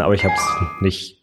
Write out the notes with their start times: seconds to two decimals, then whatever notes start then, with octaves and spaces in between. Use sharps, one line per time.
0.19 C7
0.28 G#5
0.38 D6
0.47 D#6